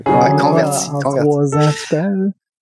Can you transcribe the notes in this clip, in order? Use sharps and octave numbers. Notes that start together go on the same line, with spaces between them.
C#3 F#3 G#4
A4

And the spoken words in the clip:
là. Ouais, converti. En, en converti. trois ans de temps, là.